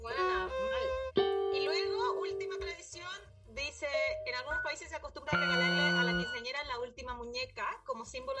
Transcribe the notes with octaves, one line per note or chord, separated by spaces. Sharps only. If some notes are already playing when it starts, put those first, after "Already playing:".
F#4
C5
G4 A4 F#5 G5
D#5
F#6
F3 F6 F#6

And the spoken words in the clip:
Buena, mal. Y luego, última tradición, dice, en algunos países se acostumbra a regalarle a la quinceañera la última muñeca como símbolo